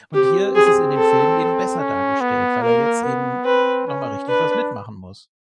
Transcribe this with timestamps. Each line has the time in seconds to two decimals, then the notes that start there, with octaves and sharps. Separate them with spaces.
0.13 C4 G4
0.55 G#4
0.97 A4
1.79 C#4
2.21 B3
2.62 A#3 A#4
3.03 B3
3.44 C4 B4
3.87 C#4
4.28 D4 B4